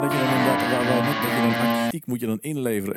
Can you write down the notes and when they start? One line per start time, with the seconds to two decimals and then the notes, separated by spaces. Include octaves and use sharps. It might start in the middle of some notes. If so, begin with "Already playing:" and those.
Already playing: A3 D4 F4 A4
0.11 D3
0.26 A2
0.34 G2
0.58 A2
0.81 A#2
1.03 A2
1.20 A2
1.27 A#2
1.50 A#2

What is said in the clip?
Dat je dan inderdaad, waar, waar net, dat je dan artistiek moet je dan inleveren